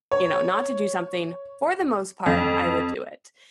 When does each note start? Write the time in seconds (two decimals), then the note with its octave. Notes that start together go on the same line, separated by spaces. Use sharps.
0.12 C#5
2.26 F2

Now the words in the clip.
you know, not to do something, for the most part, I would do it.